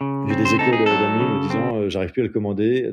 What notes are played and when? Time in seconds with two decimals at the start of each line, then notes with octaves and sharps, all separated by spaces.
0.01 C#3
0.30 C4
0.45 C5
0.59 D#4 A4
0.73 G#4
0.86 F#3 A4
1.20 C#3
1.50 C4